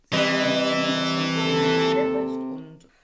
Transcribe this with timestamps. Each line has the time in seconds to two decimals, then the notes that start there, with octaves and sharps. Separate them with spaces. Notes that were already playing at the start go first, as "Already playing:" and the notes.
0.13 C3 E3 G3 B4 D#5
1.36 D#2 A4